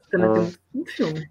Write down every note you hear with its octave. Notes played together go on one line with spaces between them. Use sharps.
A2